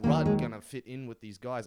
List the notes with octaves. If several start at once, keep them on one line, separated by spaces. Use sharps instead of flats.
D#2 D#3 F#3 A#3
G#3